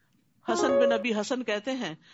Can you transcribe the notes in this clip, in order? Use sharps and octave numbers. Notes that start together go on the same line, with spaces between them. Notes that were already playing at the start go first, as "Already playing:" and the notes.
F4
G#4
C#5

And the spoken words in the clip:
حسن بن نبی حسن کہتے ہیں،